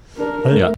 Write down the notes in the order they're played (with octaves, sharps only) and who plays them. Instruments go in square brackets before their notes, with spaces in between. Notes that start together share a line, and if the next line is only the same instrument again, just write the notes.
[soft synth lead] D4 [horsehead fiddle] A#4
[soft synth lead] A3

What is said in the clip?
Weil Ja.